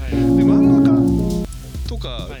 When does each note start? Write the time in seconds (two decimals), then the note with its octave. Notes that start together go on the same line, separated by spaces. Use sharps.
0.12 A#2 C#4
0.29 F3
0.47 G#3
0.66 C2
0.83 A#2
1.01 F3
1.19 G#3